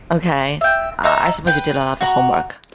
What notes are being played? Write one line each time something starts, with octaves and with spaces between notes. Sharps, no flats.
E5 G5
D#4 E5 A#5
B4 G5
F#4 F#5 A#5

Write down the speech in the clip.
Okay. Uh, I suppose you did a lot of homework